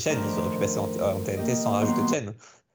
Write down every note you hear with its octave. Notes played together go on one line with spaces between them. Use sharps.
D2 D#3 F3 D4 A#4 D5
A#3 G4 D#5
A#2 D#3 F#3 B3 F#4 C6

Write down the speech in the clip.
chaînes. Ils auraient pu passer en, en TNT sans rajouter de chaînes.